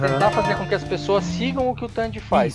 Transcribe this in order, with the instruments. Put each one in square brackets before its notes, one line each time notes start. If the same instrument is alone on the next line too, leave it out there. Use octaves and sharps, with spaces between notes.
[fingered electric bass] D3 [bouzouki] G4
[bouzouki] F4
D#4
[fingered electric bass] D3 [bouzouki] F4
[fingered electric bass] D4
F3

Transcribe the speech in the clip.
tentar fazer com que as pessoas sigam o que o Tandy faz.